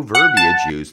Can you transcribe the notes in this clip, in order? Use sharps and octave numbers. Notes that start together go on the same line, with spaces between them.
F#5
A5